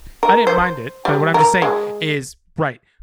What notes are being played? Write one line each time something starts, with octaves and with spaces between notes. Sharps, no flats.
A#4
C5
G3
A#4
G#3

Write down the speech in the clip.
I didn't mind it, but what I'm just saying is right.